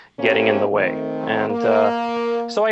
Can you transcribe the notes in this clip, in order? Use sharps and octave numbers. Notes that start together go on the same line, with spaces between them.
A3 A#3 C4 C#4 G4 A4
D#3 A3 C4
A#3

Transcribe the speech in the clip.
getting in the way. And uh, so I